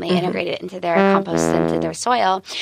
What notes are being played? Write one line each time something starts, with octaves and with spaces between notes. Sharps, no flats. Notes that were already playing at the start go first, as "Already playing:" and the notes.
G3
E2